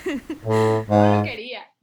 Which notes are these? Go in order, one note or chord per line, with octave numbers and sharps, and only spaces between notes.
A2
G#2